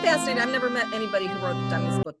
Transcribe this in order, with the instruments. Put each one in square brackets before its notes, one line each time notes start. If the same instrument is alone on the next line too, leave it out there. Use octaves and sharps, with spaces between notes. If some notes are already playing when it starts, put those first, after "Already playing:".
Already playing: [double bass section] E3 A3 C4 [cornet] F4
[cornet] G4
[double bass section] B2 G3 C4 [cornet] G4